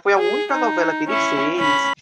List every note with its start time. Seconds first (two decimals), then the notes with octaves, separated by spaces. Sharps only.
0.18 G#4
0.53 D#4
1.08 C#4 E4
1.58 C#4 B5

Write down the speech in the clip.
Foi a única novela que ele fez.